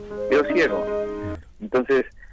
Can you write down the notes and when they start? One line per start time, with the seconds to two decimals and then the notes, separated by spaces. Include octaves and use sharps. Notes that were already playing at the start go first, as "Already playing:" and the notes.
Already playing: G#3
0.10 G#3
0.17 C5
0.30 D#4
0.43 D5
0.50 D#4
0.69 G#3 D#5
0.87 G#3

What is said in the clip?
quedó ciego. Entonces,